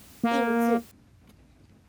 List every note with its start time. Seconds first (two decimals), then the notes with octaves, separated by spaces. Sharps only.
0.24 A#3